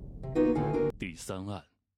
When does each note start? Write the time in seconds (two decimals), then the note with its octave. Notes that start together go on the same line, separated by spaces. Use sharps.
0.23 C3
0.35 A#3 B3 D#4 F4 F#4 B4
0.55 D2 A2 D3 A4 F5 G#5
0.73 D4 F#4 A#4